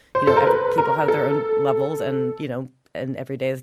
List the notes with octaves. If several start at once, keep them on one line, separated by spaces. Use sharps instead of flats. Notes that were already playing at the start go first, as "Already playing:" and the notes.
C5
A4
A#4
B4
A#4
A4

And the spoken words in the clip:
you know every people have their own levels and you know and every day is